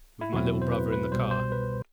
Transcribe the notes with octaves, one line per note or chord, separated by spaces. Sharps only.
E4
E2 B2 F#3 C4 E4 F#4
C5
B4
B4
C2 B2 G3 C5
C5
B4